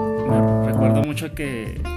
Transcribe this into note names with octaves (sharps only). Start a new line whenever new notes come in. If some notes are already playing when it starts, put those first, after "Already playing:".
Already playing: A3 A5
A2
A2